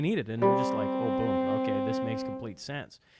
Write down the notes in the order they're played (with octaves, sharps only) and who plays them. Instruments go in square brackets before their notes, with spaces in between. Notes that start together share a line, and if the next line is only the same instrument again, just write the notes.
[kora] G3 [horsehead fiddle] C4